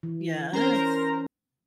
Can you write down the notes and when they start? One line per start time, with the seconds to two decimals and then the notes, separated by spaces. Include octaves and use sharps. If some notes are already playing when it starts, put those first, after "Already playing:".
0.03 E3
0.53 C#4 A#4 C5 A#5